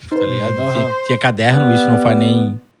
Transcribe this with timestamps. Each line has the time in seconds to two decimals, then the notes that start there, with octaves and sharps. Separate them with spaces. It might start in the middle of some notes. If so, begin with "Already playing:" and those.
0.12 D#4 B4 C5
1.52 G3 B3